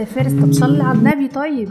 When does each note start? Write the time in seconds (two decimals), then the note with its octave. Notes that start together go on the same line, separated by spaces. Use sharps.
0.19 C#3
0.38 D#3
0.57 E3
0.75 F#3
0.94 A3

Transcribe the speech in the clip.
يا فارس. طب صلي على النبي طيب.